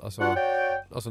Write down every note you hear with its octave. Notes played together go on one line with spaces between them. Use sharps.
D4 F4 F#4 F#5
F#4 C#5 D5 G5